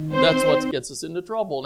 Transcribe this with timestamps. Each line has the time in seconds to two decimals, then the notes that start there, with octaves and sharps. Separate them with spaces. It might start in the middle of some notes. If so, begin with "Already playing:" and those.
Already playing: D#3
0.12 C4 C5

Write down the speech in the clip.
And that's what gets us into trouble.